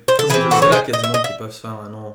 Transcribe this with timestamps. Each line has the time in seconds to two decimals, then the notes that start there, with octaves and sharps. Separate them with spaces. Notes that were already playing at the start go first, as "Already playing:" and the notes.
0.08 C5
0.19 A4
0.30 E3 E4 G#4
0.34 C4
0.51 F#4 A4
0.62 C#5
0.72 G#4 C5
0.93 D#5
1.04 E5
1.14 D#5
1.24 E5